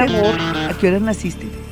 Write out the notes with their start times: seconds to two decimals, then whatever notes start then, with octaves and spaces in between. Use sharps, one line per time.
0.09 F3
0.24 E3
0.39 E3
0.54 D#3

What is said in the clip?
amor. ¿A qué hora naciste?